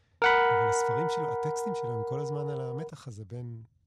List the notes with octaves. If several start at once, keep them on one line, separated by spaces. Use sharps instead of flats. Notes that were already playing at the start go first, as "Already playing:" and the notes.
A#4 F#5 B5